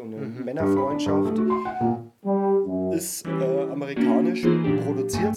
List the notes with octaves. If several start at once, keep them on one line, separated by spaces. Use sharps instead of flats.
G2
B5
D4
G2
A3
F#4
C6
F#5
A#2
G3
F#2
E3 G3 C#4 E4 G4 C#5
A#3 C#4 D4 F#4
E3 A#3 D#4 F4 G#4 C5
A#2 F#3 D4 G4
G2 A3 G5 G#5 C#6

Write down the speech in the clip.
um eine Männerfreundschaft ist äh, amerikanisch produziert,